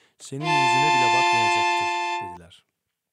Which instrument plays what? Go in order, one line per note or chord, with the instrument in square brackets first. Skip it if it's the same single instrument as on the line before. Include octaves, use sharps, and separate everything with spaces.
[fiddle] F4 A5